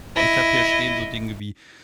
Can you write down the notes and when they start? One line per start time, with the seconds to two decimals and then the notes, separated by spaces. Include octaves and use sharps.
0.16 E4 D#5